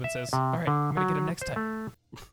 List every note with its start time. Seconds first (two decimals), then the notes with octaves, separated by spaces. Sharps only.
0.04 E5
0.33 C3
0.67 D3
0.97 F#3
1.41 C5
1.56 A3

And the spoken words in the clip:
and says, All right, I'm going to get him next time.